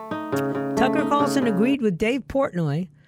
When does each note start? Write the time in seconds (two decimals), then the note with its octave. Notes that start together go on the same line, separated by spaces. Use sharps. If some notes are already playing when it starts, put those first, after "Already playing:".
Already playing: A3
0.11 D#4
0.32 C#3
0.55 C#3
0.77 A3
0.98 D#4
1.20 C#3
1.42 C#3